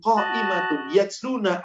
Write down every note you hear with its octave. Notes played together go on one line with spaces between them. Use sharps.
F#4 D#5 A5 F#6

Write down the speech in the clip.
qa'imatun yatsluna